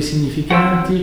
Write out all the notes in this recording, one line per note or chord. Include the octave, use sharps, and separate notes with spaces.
E3 F#3 C4 C5 C#5 F#5 G5 E6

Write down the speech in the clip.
significanti